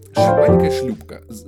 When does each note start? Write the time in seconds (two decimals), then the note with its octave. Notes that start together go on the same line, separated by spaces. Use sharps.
0.16 A2 F3 D5 G5
0.27 C5 F5
0.37 A4 D5
0.48 F2 F3 G4 C5